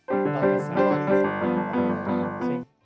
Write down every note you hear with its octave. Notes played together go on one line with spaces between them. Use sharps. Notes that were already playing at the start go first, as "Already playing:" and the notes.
G3 D4 G4 C5
D3
G3 D4 G4 C5
D3
G3 D4 G4 C5
D3
G3 D4 G4 C5
G1
G2 F3 B3
G1
G2 F3 B3
G1
G2 F3 B3
G1
F3 B3